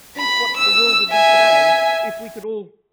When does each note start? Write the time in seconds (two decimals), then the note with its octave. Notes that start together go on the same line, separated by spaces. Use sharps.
0.17 B5
0.57 E6
1.11 E5 G#5